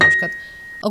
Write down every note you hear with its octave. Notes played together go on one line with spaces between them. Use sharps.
A#6